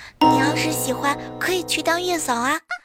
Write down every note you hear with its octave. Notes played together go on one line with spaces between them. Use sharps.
B1 B2 C4 D#4 A#5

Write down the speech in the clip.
你要是喜欢，可以去当月嫂啊，